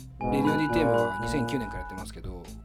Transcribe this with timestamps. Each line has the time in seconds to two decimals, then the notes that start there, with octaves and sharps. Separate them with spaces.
0.21 G#2 B2 G#5
0.45 B5 F#6
0.69 A#2 G#5
0.94 B5 F#6
1.17 A#2 B5